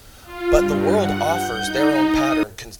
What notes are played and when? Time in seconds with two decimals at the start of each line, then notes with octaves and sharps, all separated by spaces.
0.23 F4
0.53 G2
0.94 F#5
1.30 G6
1.62 D#4
2.06 D#6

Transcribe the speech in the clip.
but the world offers their own pattern,